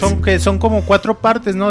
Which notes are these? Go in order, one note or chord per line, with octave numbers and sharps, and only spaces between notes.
E2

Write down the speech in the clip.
son, que, son como cuatro partes, ¿no?